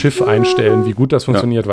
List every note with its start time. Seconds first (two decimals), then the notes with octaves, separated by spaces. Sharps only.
0.16 F#4
0.27 G#4
0.38 F#4
0.64 G#4
0.69 F#4